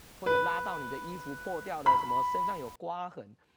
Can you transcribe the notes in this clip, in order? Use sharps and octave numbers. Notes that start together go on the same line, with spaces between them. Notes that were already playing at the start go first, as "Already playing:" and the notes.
B4
B5